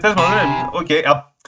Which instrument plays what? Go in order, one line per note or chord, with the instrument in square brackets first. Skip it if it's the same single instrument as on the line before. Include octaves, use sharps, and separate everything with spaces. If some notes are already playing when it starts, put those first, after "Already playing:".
[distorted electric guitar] C3 [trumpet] G#5 [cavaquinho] B5